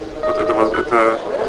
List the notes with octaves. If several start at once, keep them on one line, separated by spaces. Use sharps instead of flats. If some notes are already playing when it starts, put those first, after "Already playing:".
D#5
D#5
F#6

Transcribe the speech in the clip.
Вот это, вот это